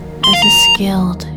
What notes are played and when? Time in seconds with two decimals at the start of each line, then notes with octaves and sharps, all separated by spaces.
0.24 C6
0.33 F5
0.42 A#5